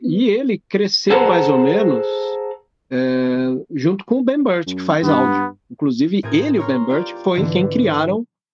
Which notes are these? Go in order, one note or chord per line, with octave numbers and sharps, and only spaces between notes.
G#4 A4 C5 F#5 A5 A#5
F#2
G2 B3
A2 C4 G#4 A#4 G#6
C#5 A#5 C6 F6 C#7
F4 G4 D5 F5
G#2 D3 E3 B3 D4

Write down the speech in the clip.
e ele cresceu mais ou menos é, junto com o Ben Burt, que faz áudio. Inclusive, ele e o Ben Burt foi quem criaram